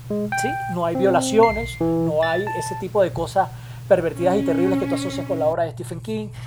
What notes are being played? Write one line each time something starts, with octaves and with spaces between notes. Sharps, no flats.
G#3
G5
C4
C7
E3
A6
A5
C#4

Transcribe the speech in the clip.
¿sí? No hay violaciones, no hay ese tipo de cosas pervertidas y terribles que tú asocias con la obra de Stephen King.